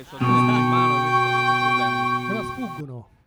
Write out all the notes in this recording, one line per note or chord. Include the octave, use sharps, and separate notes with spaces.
B2 G5 C#6